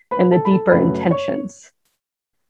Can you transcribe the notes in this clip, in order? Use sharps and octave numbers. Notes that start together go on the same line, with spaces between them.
B4 B5
A4 A5
B5
A4 A5
F#2 C#3 F#3 A3 C#4 B4 B5
C#5 C#6